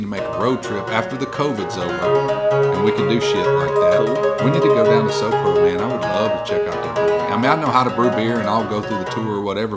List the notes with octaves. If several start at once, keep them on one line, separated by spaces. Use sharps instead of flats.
A#2 D#4
D#4
F#3
F4
A#2 F#4
F#3
A#2
F#3
A#2 G#4
F#4
F#3
F4
C#3 D#4
C#4
G#3 D#4
C#3 C#4
B3
G#3 B3
A#3
C#3 F4
G#3 A#4
B4
C#3 C#5
C#5
G#3
D#5
C#3 C#5
D#5
G#3
C#5
C#3 D#5
C#5
G#3
D#5
C#3 B4
G#3 A#4
A#4
C#3 G#4
G#4
G#3 F#4
A#2 F4
D#4
G#3 D#4
D#4
A#2
G#3
A#2 B3
A#3
G#3 B3
B3
A#2
G#3
B2
F#3
D#4
B2 C#4
D#4
F#3
D#4
B2 F#4
F#3
B4
B2 A#4